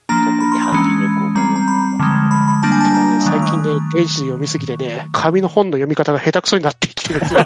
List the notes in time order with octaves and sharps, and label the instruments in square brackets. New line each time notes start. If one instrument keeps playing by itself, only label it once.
[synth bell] F3 A#3 D4 A#5
B5
C6
B5
E3 G#3 C#4
G3 C4 A#5
A#5
B5
D3 F3 G#3
B5
B5
G3 A#3 D4 A5
G#5
A5
A#5
D#3 F#3 A3
C#6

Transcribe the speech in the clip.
特に最近よく思うようになりましたけど。ただね、最近ね、電子で読みすぎてね、紙の本の読み方が下手くそになってきてるんですよ。